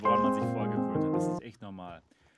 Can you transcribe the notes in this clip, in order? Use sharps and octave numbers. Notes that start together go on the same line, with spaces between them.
G#3 C5 C6
C4
A#2
G#3
C4
D#3
F3